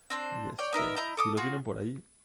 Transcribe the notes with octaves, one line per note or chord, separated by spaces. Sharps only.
C4 D4 C5
C#5 D5 G5
B3 D#4 A#4 E5
E4 D#5 A#5 G6
A4 D6 D#6
F4 F#4 G#4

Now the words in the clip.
Y este, si lo tienen por ahí,